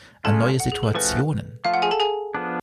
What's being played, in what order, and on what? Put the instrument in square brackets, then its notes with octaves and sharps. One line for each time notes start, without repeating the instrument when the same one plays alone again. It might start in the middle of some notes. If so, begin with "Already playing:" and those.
[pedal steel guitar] C#3 G#3 C#4 F4 [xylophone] A4 A5
[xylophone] F#5
G#4
A4
[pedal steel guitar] F3 A3 C#4 F#4 [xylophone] B4
[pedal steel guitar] F3 A3 F4 [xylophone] F5
[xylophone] F#5
G#4 G#5
A4 A5
G#4 G#5
[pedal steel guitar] F3 B3 D4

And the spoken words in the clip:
an neue Situationen.